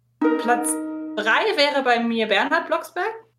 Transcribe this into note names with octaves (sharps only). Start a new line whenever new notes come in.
D#4 A#4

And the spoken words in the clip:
Platz drei wäre bei mir Bernhard Blocksberg,